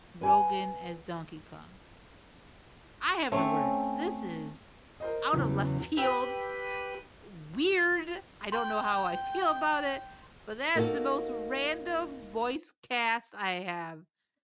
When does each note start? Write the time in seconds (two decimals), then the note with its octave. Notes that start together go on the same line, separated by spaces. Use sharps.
0.21 B4 G#5
3.32 A3 C4 C#4
5.00 A#4 C5 D#5
5.33 E2 C#3 E3 F#3
5.97 G4 B4 G5 E6
8.52 G5 C6
10.75 A#3 D#4 F#4 A4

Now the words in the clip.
Rogen as Donkey Kong. I have no words. This is out of left field, weird. I don't know how I feel about it, but that is the most random voice cast I have